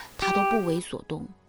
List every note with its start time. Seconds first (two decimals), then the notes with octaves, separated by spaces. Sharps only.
0.22 G4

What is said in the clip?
他都不为所动。